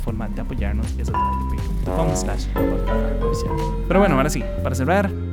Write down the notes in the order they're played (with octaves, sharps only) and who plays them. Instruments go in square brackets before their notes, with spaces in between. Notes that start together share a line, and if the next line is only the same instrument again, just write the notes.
[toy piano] B5
[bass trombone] F#2
[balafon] C#4 E4 G#4 A#4 C5 C#5
A3 A4 C#5 D5 B5
D#3 A#4
D3 E4
G3 A#3 B3 F#4
D5